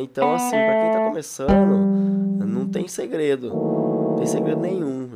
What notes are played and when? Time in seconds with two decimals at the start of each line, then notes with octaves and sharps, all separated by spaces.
0.22 B3
0.53 A3
1.48 F3 G3
3.51 D#3 E3 F#3 A3 A#3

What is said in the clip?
Então, assim, para quem está começando, não tem segredo. Não tem segredo nenhum.